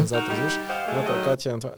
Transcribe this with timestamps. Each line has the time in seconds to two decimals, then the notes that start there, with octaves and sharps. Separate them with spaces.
0.14 D#4 F#4 A#4
0.29 G3 D#4 G4
0.69 F4 G4 C5 D#5 F5 F#5
0.86 F#3 G#3 A3
1.06 D#3 F#3 D#5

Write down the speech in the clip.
назад, разбираш? Едната ръка ти е на това.